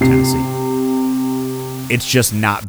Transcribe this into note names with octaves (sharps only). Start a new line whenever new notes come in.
C3 C7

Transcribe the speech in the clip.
Tennessee? It's just not